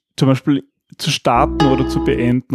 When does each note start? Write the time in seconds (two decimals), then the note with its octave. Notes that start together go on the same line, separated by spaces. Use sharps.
1.36 B1 E4
1.60 G#4